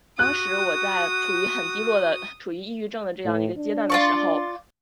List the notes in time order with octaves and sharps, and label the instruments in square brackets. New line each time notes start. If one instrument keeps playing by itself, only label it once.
[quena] F#4 [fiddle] D#6 [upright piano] F#6
[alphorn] A2
D4
[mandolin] F4 D5 C#6